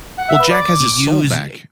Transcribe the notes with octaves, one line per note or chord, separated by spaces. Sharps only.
F#5
E5
B4
D5
D6